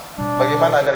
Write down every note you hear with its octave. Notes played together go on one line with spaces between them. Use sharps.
B2 G3 D4